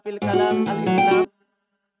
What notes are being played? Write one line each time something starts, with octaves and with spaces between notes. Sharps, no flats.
G#2
F#4
A3
E3
F#3
G5
F#4